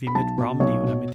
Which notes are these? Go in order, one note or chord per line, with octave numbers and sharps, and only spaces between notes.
B5
B1 A5
B2
B1 C#5
B2